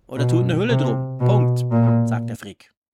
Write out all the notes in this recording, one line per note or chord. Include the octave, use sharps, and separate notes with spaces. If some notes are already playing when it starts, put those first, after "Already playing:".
B2
C3
B2
A#2